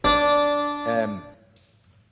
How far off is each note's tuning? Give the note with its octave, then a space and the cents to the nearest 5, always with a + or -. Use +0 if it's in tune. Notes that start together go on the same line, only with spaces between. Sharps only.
D4 -10